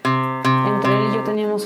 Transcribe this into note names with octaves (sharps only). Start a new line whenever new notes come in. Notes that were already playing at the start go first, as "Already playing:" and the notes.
C3
C3
C3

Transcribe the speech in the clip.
Entre él y yo teníamos